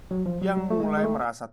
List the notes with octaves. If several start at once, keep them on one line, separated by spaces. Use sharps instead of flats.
F#3
F3
F#3
G3
A3
G#3
G#3
A3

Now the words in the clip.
yang mulai merasa